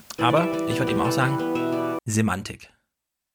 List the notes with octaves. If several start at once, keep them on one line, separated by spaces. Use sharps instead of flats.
E3 D5
D5
G3 E5
E3 D5
B3 D5
E3 G4
G3 A4
E3 B4
B3
B2 E5
G3 D5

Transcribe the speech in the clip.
Aber ich würde eben auch sagen, Semantik.